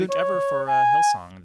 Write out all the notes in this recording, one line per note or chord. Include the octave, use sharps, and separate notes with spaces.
C#5
G#5